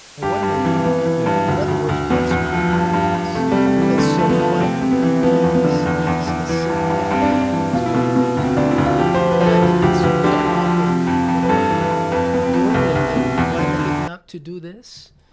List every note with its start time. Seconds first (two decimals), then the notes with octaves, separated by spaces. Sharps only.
0.22 G2 G4
0.43 G2
0.54 C4
0.65 E3
0.84 E3 B3
1.06 E3
1.26 G2
1.48 D2
1.68 D2
1.89 D2
2.10 E2 B3
2.31 E2
2.52 F3
2.73 G2
2.93 G2
3.15 G2
3.35 C3 A3
3.52 C3 G3
3.66 G3
3.76 E3
3.82 G3
3.98 D3 A3
4.18 F3 A3
4.29 B3
4.39 F3
4.60 C3 C4
4.81 C3
4.91 B3
5.03 E3
5.23 F3 B3
5.43 E2
5.55 B3
5.64 D3
5.86 E2
6.07 E2
6.27 E2
6.49 E3
6.69 G2
6.90 G2
7.11 G2 C4
7.22 D4
7.31 G2 C4
7.42 D4
7.52 E3
7.73 B2 F4
7.86 E4
7.94 B2 F4
8.16 B2
8.37 D2
8.43 C4
8.57 D2 D4
8.71 E4
8.78 D2
8.85 F4
8.99 F3 G4
9.14 C5
9.20 F3
9.31 B4
9.41 F3
9.46 A4
9.62 D2 F4
9.82 D2 G4
10.03 D2 B4
10.24 D3 G4
10.45 F3
10.65 F3
10.87 C3
11.07 F2
11.28 F2
11.43 B4
11.49 G2 A4
11.70 E3
11.81 B4
11.91 G2
12.12 F2 B4
12.33 F2 B3
12.43 C4
12.54 F2
12.70 A3
12.74 C2 B3
12.95 C2
13.16 B2
13.38 E2
13.59 D3
13.79 D3